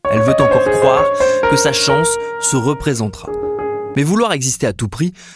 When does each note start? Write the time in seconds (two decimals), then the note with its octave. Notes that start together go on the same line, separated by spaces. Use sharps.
0.05 C#5
0.17 C#5
0.28 D#5
0.40 C#5
0.51 C5
0.66 G#4
0.82 C5
0.97 C#5
1.20 C5
1.43 A#4
1.89 A#4
3.27 G#4
3.43 G#4
3.59 G#4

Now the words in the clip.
Elle veut encore croire que sa chance se représentera. Mais vouloir exister à tout prix